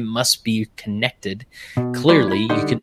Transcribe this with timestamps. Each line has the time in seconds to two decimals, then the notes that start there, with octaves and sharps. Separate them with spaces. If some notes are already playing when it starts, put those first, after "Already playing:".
1.77 B2
2.09 E2 F#3 G#3 B4 D5 C6
2.28 E4 B5
2.49 D3 G3 D#4 F#5 C6